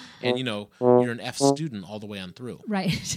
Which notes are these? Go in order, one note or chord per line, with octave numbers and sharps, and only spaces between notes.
B2
B2
C#3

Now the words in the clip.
and you know, you're an F student all the way on through, Right.